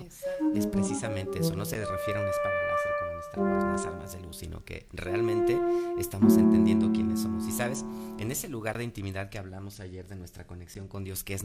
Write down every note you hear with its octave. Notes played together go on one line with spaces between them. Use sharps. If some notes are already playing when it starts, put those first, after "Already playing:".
C#5
D#4
G#3
G3
C#4
C#5
G4
E3
D5
G3 F4
F4
A2 F#3